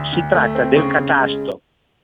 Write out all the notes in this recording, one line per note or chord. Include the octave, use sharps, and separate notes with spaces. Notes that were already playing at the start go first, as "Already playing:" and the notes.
Already playing: D2
D2
A3
C4
C#3
C#3
G#3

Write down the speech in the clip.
si tratta del catasto